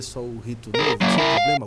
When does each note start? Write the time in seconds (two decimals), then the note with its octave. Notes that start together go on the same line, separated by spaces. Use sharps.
0.75 G#4 A#4
1.01 F#3 A#3
1.18 E4 A#4
1.38 F5